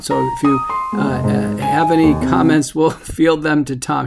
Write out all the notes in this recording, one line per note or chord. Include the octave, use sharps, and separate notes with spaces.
A#5
D#6
C6
G#3
F1
G#2
G#5
D#2
C3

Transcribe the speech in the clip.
So if you uh, uh, have any comments, we'll field them to Tom.